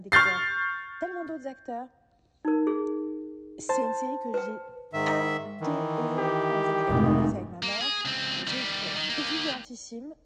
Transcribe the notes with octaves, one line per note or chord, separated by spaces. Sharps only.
C#6 F6 G6 A6 C7
D#4 A#4
G#4
C5 A5
B4 G5
G#2 D#3 E5
D#3 E3
G4
F1 G#2
A#3
G#4
C#2 C4
D#3 G3
D#3
A#3 G4